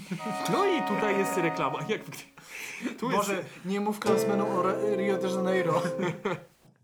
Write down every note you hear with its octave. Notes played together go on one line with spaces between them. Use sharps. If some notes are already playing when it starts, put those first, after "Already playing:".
C#4 D#5 F#5 A#5
C3 E3 A3 C5